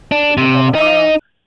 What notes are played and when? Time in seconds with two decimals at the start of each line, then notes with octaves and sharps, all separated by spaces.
0.12 D4
0.37 C3
0.75 D#4